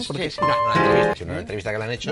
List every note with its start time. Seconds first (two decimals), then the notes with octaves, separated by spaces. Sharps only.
0.38 D5 C6
0.75 E3 G3 G#3 D4 F4 G#4 C5